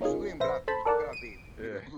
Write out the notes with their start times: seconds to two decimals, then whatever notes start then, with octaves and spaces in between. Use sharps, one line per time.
0.01 A#3 C#4 D#4 F4 G#4
0.40 A#1 B4 C5 E5 A#6
0.68 A4 C5 A5 B5
0.85 A4 A#4 D5 F#5 A5
1.13 D7 D#7